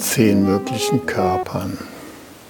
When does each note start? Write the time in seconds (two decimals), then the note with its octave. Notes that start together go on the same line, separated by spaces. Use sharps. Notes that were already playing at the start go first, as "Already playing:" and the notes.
0.07 F2
0.40 G4
0.59 C4
0.78 G#4
0.97 E2
1.13 F#4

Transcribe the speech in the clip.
zehn möglichen Körpern.